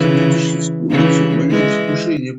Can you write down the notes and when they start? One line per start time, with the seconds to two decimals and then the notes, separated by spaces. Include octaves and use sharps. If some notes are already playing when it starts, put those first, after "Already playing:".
Already playing: C#3 E3
0.90 C#3 E3
1.50 E3 G#3